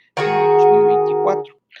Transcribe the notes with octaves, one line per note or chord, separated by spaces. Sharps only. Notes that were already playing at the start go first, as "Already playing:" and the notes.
D#3 F#4 G#4